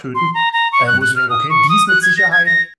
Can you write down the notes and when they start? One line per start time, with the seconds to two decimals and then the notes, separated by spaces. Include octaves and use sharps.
0.15 C6
0.34 A#5
0.53 A#5
0.72 C#6
0.87 F#6
1.01 F#6
1.16 F6
1.30 D#6
1.50 C#6
1.69 D#6
1.88 F#6
2.03 G#6
2.17 A#6
2.32 G#6
2.46 A#6